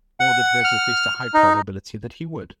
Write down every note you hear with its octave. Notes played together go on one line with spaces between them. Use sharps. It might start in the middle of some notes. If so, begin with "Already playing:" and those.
F#5
F6
D#4